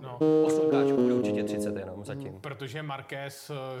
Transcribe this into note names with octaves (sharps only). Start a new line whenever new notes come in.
D#3
D#3
C#3
B2
G#2
G#2